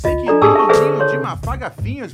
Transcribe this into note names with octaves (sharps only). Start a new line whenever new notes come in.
F4 D#5
D4 A4 D5 A#5
G4 G#4 G#5 A5 D#6 E6
E5 A5 C#6
G#4 A4 B4 C5 D5 E5
C#5 C6